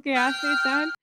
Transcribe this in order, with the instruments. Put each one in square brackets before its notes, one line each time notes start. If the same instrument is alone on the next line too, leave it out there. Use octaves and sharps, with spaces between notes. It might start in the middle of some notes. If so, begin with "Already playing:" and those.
[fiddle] G5 [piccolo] F6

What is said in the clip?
que hace, tal.